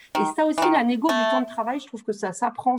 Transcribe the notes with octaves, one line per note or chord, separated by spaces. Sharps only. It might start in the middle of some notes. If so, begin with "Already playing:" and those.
D#3
E3
D#3
A3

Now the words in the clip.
Et ça aussi, la négo du temps de travail, je trouve que ça s'apprend.